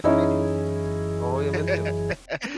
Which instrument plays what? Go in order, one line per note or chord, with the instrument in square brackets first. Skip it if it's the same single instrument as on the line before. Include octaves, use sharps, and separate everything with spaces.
[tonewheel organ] F#2 E3 G#4 [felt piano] C#4 D#4 E4